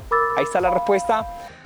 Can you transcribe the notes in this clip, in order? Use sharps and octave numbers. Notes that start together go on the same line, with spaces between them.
A#4 B5 D6 E6 A6
F5 B5